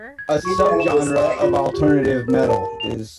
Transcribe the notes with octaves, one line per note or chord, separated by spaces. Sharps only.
G#6
C#6
G#4
E7
C6
F4
G4
A6
A#4
A5
F7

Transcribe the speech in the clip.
A Yeah, it was subgenre like- of alternative metal is.